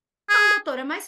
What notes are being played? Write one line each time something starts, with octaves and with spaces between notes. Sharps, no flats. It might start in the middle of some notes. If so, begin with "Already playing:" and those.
G#4